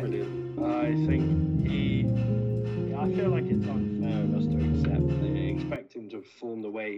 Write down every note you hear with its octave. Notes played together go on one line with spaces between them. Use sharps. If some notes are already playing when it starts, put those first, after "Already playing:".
Already playing: C3
F4
F4
D#4
D#3
F2
F2
C2
A#2
C4
G#3
F3
F3
F#3
C3
G#2
G#2
D#3
A#3
D#2
C#3
F3
D#4
C4